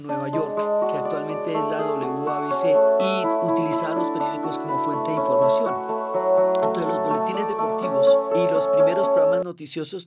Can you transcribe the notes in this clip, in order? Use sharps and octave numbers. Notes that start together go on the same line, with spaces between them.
D4
G#3
G#3
F#4
D5
D5
A3
G#4
F#4
F#4
C#4
A3
E5
E4
E4
E4
D4
D4
F#4
B4
A3
C#4
A3
F#4
A3
F#3
F#3
A3
A4
A3
D5
A3
C#4
C#4
A4
C#4
C#4
C#4